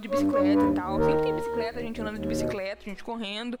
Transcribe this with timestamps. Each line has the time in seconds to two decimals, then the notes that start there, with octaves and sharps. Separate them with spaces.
0.11 G2 C#5
0.33 G2 C#5
0.55 D#2 B4
0.77 D#2
0.99 D#3 A#4
1.21 D#2
1.44 D#2
1.66 D#2
1.88 D#2
2.10 D#2
2.32 B2